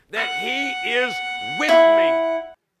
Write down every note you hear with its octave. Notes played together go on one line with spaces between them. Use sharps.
F#5
E4